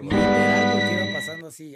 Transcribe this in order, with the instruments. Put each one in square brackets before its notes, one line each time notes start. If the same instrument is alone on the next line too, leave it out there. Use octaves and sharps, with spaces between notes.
[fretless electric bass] G#2 G3 [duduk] B3 [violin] B6